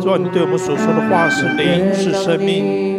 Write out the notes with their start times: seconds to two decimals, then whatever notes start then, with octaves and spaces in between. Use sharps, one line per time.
0.23 F#3
0.75 A3
1.16 G5